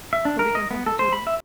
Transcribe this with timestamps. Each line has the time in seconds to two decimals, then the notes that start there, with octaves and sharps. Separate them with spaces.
0.13 E5
0.25 D4
0.39 A#4
0.55 D#5
0.71 B3
0.86 A4
0.99 C5
1.13 B5
1.27 E5